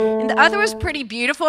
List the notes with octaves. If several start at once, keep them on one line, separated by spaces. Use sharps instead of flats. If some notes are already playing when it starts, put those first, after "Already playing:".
Already playing: A3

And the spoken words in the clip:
And the other was pretty beautiful.